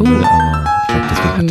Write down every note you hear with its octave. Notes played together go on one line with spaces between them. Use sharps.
B3
A5
G6
E6
G#5
A#2
D2
F#2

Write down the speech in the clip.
uh. würde, aber ich glaube, deswegen hat